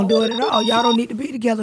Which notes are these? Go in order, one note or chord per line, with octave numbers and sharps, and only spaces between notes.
D5
A#4
A#5
A4
A#5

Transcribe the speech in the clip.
Don't do it at all. Y'all don't need to be together.